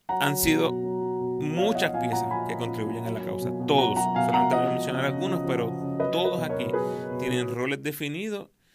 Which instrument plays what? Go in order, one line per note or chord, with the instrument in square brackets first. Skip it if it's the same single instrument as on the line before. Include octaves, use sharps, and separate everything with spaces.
[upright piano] F#3 F#5 A#5
F#3
B2
B2
F#3
F#3
B2
B2
F3 C#5 F5
F3 D#5 F#5
A#2 F5 G#5
A#2 F#5 A#5
F3 G#5 B5
F3
A#2
A#2
F#3
F#3
B2
B2
F#3 F#5 A#5
F#3 F#5 A#5
B2 F5 G#5
B2 F#5 A#5
F3 D#5 F#5
F3
C#3
C#3
F3
F3
C#3
C#3
F#3 B4 D#5
F#3
B4 D#5
B2
A#4 C#5
B2
F#3 G#4 B4
F#3
B2
B2